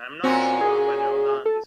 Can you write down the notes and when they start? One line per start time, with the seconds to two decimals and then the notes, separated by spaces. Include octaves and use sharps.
0.23 A#2 C4 C#4 F#4
0.61 G#4
1.46 A4